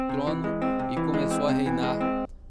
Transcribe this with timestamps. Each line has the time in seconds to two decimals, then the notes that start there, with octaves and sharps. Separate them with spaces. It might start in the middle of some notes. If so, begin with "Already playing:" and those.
Already playing: C4
0.09 C3
0.27 E3
0.44 G#3
0.62 C4
0.79 C3
0.97 E3
1.14 G#3
1.31 C4
1.48 C3
1.66 E3
1.83 G#3
2.01 C4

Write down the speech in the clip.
trono e começou a reinar